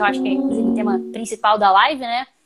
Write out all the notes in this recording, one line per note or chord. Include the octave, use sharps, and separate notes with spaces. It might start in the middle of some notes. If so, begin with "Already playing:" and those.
Already playing: F#4
C4
C#4
A#3